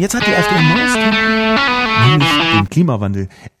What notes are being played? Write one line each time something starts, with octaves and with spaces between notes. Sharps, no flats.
G#3
B3
B3
A3
A3
C#4
B3
A3
F#3
E3
D3
E3